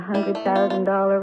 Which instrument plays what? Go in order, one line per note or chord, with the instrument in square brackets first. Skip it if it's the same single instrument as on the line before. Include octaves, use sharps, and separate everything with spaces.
[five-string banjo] G3 [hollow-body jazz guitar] E4
[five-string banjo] A3
[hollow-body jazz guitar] B3
[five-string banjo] F4
F4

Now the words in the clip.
$100,000